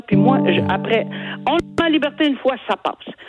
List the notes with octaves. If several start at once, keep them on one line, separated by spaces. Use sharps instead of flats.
D3 G3 D4